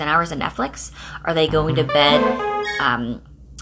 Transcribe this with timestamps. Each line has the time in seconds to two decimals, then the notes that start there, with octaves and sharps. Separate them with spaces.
1.48 G#1
1.68 C3
1.89 D5
2.08 A3 B3 C5
2.39 G#4
2.63 G#6 A#6 C#7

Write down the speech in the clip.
and hours of Netflix? Are they going to bed um,